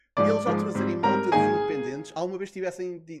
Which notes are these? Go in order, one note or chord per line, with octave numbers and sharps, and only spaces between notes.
G#2 F3 G#3 D5 D6
G#2 F3 G#3
G#2 G3 C4
G#2 G3 C4 A#4 A#5
G#2 D#3 A#3 D#4 G#4 G#5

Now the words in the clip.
eles ao trazerem malta dos independentes alguma vez tivessem